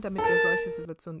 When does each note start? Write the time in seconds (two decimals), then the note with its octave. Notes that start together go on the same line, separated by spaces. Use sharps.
0.18 A4
0.23 A#4 A5